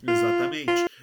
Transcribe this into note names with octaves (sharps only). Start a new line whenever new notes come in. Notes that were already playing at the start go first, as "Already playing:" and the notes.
F4
F4